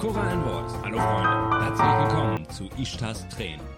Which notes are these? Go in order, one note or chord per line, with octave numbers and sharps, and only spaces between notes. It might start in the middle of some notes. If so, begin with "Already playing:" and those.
Already playing: A#2 A3
A#2 A3
A2 F#3 A3
D#6 G6
D6 F#6
A2 F#3 A3 A#5 D6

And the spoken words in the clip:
Cora and Voice. Hallo Freunde. Herzlich willkommen zu Ishtas Tränen.